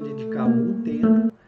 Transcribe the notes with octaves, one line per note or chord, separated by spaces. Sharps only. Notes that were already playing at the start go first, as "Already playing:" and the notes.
Already playing: A3
A#3
A3